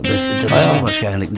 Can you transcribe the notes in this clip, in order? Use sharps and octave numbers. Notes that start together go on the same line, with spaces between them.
C4
C#3
D#4